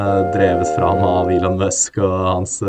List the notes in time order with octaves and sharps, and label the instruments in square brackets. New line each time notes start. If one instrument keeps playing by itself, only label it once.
[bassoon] D#2 [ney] F5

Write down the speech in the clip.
drevet fram av Elon Musk og hans